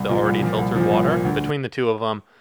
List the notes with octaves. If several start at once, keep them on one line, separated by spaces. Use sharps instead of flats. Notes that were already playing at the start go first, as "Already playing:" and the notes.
Already playing: C2
A#2 F3
C2
A#2 F3
C2
A#2 F3
C2
A#2 F3
D2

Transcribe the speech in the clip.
the already filtered water. Between the two of them,